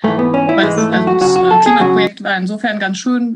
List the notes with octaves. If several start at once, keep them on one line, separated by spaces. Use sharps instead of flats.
G#2 E3 A3
B3
C#4
E4
G#2 E3 G#3
A3
A3
F#4
F#2 C#3 F#3 F#4
F#4
A4
G#4
C#3 F#3 F#4